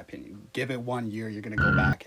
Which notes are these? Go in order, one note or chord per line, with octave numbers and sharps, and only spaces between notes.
F1 C#2 F#2 F6 F#6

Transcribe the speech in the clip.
opinion. Give it 1 year you're to go back